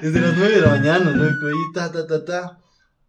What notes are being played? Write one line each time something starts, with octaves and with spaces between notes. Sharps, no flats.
B2 F#3 B3 G#6
A#2 G#3 C#4
C#3 F3 B3 F#6
C#6